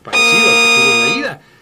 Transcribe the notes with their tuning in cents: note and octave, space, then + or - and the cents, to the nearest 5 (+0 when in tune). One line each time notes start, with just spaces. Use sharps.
A#3 +0 D#6 -10